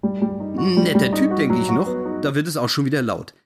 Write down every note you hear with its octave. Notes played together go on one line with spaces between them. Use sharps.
G3
G3
D#4
F#4
G3
G3
D#4
F#4
F#3
F#4
B3
D#4